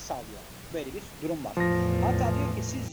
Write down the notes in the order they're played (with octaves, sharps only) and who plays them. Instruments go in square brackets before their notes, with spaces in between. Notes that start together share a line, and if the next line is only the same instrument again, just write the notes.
[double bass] E2 A2 [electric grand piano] F3 A#6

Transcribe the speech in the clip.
sağlıyor. Böyle bir durum var. Hatta diyor ki siz